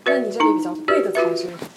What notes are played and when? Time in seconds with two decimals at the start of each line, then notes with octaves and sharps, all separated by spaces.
0.06 F#4 B4 D5 E5
0.40 D#4 E4 A#5
0.88 F#4 G4 B4 D5
1.15 F4 F#4 B4 E5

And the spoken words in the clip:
那你这里比较贵的材质？